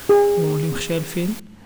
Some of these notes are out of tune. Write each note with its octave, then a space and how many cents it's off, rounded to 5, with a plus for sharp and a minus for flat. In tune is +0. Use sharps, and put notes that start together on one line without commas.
G#4 -35